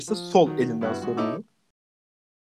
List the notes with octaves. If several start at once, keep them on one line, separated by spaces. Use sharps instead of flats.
F3
D#3 F#3
G2 B3 E4 F#4 F#6
G#1 F#4
D#4 E4 A4 C#5 D6 E6